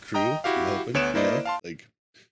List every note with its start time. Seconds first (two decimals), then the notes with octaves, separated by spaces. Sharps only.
0.14 D#5 G5 A#5 D#6
0.44 E4 F#4 G4 F5
0.94 D2 B3 C#5 F#6 D7 E7
1.15 A#3 E4 C5 D5 D#5
1.45 F5 A5 C6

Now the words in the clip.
crew. I'm hoping, you know, like